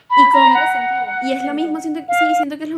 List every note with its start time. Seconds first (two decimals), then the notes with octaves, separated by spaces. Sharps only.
0.10 B5
0.32 A#5
0.54 F#5
2.08 F5